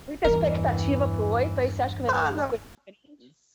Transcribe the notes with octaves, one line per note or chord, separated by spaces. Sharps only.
E2 G2 E3 A#4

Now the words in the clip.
Muita expectativa pro 8, aí você acha que vai Ah, alguma coisa diferente?